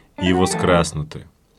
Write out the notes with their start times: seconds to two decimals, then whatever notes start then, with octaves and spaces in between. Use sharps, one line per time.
0.18 D4
0.26 E4
0.34 F#4
0.41 G4
0.50 F#2 E3 A3 A4